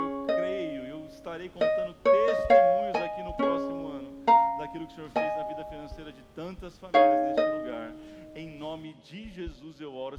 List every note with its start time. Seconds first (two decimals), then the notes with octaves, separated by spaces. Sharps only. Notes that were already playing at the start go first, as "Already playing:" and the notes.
Already playing: C#4 G#4 C#5
0.29 D#5
1.61 D#5
2.05 C#5
2.28 D#5
2.50 C#5 F5
2.94 D#5 G#5
3.39 C#4 G#4
4.27 F5 A#5
5.16 D#5 G#5
6.94 D#4 G#4 C#5 F5
7.37 D#5